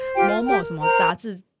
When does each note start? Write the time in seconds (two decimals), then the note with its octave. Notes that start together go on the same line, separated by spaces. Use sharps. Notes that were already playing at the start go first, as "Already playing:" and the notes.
Already playing: C5
0.15 F4 G4 G5
0.37 A#4
0.47 G4 G5
0.59 A#4
0.80 A#4 C5 A#5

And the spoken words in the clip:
某某什么杂志。